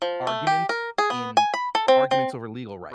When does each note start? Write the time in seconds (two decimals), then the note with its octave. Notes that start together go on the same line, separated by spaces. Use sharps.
0.02 F3
0.27 A3
0.47 G4
0.69 A#4
0.98 G#4
1.10 B3
1.37 G#5
1.54 B5
1.75 A4
1.88 C4
2.11 C4